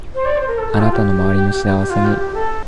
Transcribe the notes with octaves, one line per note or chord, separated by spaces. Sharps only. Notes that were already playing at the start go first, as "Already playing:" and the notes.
C5
D5
C5
A#4
A4
A4
F4
G4
G4
F4
G4
G4
A4